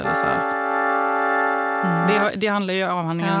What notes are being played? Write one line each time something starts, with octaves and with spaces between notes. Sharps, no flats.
C#4 G4 A4 D5 F5 A5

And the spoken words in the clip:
Eller så mm. det, det, handlar ju avhandlingen ja.